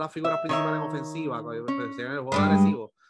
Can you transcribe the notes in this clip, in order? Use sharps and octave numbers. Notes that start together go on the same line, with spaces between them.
E5
D#3 C#5 E5
C#4
G2 G3 G#3 B4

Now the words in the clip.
las figuras principales en ofensiva, pues, en el juego de Arecibo,